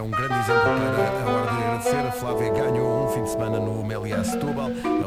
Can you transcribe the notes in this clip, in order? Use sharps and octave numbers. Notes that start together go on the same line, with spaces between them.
D#5
G4
A#4
C3
G3
B3
A#3
B3
F#3 G3 A3 E4
F#2
F#3 A3 A#3 C5 C#5
A#4 F#5
A#3
B4
D#4 F4 F#4 F5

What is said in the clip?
um grande exemplo para a hora de agradecer. A Flávia ganhou um fim de semana no Meliá Setúbal. A